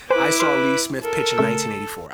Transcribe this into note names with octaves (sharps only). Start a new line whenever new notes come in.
E4 B4 C5 G#5 D6
B4 C6 F6
A4 A#4
C#3 A3 E6